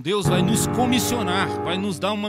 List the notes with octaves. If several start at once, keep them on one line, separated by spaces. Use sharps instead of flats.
E2 G2 A#2 D3 F#3 G#4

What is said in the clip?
Deus vai nos comissionar, vai nos dar uma